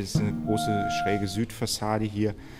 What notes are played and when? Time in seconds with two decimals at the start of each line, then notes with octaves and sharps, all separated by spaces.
0.15 D#3 F3 A#3
0.47 F5